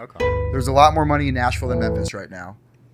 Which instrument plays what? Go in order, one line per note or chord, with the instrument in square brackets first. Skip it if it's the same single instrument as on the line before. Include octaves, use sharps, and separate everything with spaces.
[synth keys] G1 D2 G2 [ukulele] B4
[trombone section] A2 E3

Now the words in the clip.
Okay. There's a lot more money in Nashville than Memphis right now.